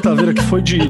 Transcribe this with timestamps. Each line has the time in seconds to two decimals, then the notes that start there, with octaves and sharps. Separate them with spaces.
0.04 A3
0.39 B1